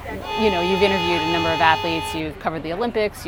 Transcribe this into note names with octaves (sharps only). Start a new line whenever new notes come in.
G#4 A5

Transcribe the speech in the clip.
you know, you've interviewed a number of athletes. You've covered the Olympics.